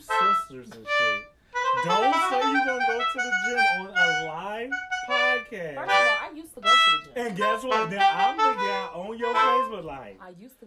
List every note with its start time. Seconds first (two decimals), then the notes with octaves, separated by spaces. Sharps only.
0.10 A4 C5 E5
0.88 D5
1.55 B4
1.64 C5
1.76 B4
1.90 A4
2.02 G4
2.12 E4
2.22 F#4
2.31 G4
2.41 A4
2.54 G5
2.68 F#5
2.80 G5
2.89 F#5
3.00 E5
3.19 F#5
3.32 F#5
3.44 F#5
3.57 G5
3.96 F#5
4.72 F#5
4.92 F#5
5.10 D5
5.88 G4 B4 D5
6.65 E5
7.41 C5
7.71 A3
8.00 G4
8.19 G4
8.38 A4
8.57 B4
9.22 B4
9.34 E4 A4 C5